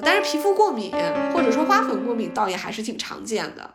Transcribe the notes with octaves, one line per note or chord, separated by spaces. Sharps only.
D4
D4
C#4
C4